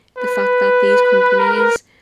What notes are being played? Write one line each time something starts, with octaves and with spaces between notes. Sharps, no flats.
B4
A#4